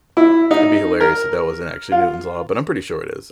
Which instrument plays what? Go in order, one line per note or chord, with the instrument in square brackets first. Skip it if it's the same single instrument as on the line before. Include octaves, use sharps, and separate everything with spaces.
[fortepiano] E4
D#4
A#4
F4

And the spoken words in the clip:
It'd be hilarious if that wasn't actually Newton's law, but I'm pretty sure it is.